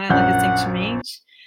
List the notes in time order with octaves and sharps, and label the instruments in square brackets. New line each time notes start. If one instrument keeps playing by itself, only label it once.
[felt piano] A#1 F#2 G6 [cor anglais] F#5